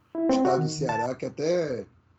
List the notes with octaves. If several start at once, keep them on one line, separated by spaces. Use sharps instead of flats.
E4
C4
F#4
D#3
A5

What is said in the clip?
estado do Ceará que até